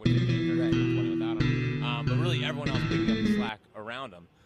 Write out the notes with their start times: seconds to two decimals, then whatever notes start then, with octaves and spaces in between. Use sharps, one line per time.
0.05 B2 E3
0.17 F3
0.29 E3
0.72 B2
1.40 B2 D3
2.07 B2
2.66 D3
2.74 A2 D#3
2.91 E3
3.08 A3
3.25 G#3